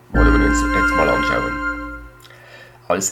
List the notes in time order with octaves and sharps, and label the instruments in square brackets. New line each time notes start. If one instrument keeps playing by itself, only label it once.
[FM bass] A1 [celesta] D4 G6 A6 [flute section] C5 F6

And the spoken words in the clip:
wollen wir uns jetzt mal anschauen. Als